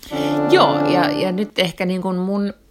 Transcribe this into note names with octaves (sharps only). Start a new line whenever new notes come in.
F2 D3 C#4 D4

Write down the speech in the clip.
Joo, ja, ja nyt ehkä niin kuin mun,